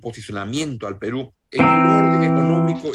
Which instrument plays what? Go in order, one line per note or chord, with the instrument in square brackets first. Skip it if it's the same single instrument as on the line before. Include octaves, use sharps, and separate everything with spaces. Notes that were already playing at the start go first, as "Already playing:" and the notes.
[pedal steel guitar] E3 C4 G5 A#5 E6